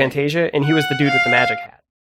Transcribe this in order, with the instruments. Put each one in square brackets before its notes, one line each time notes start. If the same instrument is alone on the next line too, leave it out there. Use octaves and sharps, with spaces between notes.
[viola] F#5
F5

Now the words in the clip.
Fantasia, and he was the dude with the magic hat.